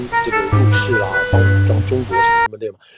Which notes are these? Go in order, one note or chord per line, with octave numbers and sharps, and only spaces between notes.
A#4
A4
G#2 G4
B4
B4
B4
G2
A#4